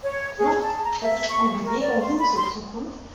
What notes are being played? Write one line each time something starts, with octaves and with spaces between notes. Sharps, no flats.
C#5
G#4
A5
A#5
E5
C#6
A#4
D5
C6
B5
C6